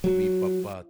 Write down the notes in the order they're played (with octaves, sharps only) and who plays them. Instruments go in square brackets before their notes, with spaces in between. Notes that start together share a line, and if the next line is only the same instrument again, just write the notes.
[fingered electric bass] F#3